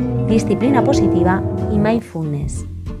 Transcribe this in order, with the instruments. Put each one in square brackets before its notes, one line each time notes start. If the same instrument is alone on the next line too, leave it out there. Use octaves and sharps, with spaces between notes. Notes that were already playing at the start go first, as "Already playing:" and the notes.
Already playing: [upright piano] G#2 D#3 F#3 [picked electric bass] B2
[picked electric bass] A2
[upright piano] B2 A3 E4 A4
[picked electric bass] E2
F#2
G#2
F#2
E2
D#3